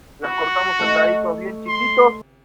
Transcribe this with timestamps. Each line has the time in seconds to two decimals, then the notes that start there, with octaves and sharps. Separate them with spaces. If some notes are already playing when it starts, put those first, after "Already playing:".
0.24 F#4 B5 C#6
0.79 A3 D#5 C#6
1.68 C6